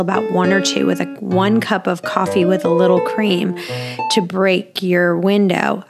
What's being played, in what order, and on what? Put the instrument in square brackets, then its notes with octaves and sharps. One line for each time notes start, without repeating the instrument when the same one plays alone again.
[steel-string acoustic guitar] A4
C#4
A#2
D#5
G2
D#4
B4
A4
F3
B2
A5